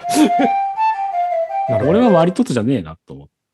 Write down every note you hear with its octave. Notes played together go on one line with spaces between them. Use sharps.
F5
F5
G5
A5
G5
F5
E5
G5
E5
C5
D5
C5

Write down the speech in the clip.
ど。俺はマリトッツォじゃねえなと思